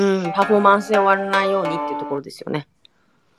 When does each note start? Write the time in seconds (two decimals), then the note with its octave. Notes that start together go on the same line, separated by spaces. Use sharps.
0.25 G3
0.42 C#3
0.94 G3
1.33 D5
1.65 D3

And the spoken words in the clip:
うん、パフォーマンスで終わらないようにっていうところですよね。